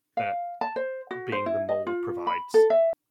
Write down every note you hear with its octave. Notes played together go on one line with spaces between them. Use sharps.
F5
A5
C5
F#4
C5
E4
D#5
F4
B5
A4
E5